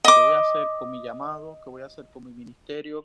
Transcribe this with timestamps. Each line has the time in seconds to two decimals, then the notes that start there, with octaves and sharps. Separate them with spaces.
0.05 D#5 D6